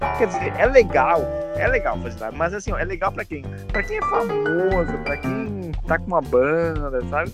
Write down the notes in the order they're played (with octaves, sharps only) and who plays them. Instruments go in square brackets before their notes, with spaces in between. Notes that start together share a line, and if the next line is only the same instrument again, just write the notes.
[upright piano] A#1 F#5 [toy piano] C#5 G#5 B5
[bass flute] F3 [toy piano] G5
[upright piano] E3 [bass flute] D5
[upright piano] B6
D6
A#4
G#4
F#6
F#3
B6
D#2
D7
C3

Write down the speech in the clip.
Quer dizer, é legal. É legal fazer live. Mas assim, ó, é legal pra quem? Pra quem é famoso, pra quem tá com uma banda, sabe?